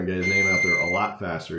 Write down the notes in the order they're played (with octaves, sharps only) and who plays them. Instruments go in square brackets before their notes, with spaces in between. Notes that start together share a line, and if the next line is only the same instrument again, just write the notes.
[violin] C7